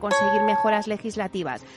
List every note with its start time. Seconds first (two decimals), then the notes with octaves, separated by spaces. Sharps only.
0.11 C#5 A5